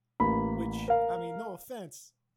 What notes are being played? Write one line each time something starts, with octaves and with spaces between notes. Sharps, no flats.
A1 A#3 B5
A#4 F5